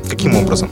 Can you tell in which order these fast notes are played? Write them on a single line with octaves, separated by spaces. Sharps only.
G3 F#3 B2